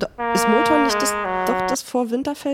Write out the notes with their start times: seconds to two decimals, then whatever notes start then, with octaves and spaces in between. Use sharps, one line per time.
0.19 A#3
0.90 G#3
1.25 F#3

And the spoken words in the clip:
Ist Molton nicht das, doch das vor Winterfell?